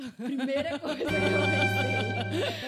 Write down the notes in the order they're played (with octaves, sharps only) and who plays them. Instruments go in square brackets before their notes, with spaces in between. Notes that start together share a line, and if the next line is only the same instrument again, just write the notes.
[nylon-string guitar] G#2 F#3 G3 [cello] G5